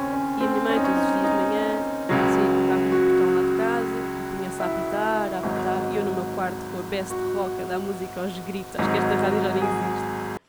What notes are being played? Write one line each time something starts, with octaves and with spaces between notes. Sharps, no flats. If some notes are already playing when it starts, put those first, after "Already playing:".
Already playing: D#2 C#3 C4 C#4
C#4
C4
C#4
D#4
C#4
D#4
D#4
C#2 C#3 F#3
F#4
E4
G#1 G#2 F#3
F#4
G#1 G#2 F#3
G#4